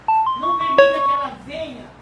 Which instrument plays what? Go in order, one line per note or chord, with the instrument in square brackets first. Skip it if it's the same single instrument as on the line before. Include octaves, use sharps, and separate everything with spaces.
[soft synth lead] A5
C6
C#6
C#6
[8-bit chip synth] C#5 [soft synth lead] C#6